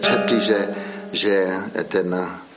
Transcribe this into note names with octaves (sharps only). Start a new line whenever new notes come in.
G3 G#3 D#5 F5